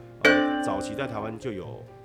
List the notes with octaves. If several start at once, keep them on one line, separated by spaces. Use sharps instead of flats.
C4 D4 A4 C5 D5 F#6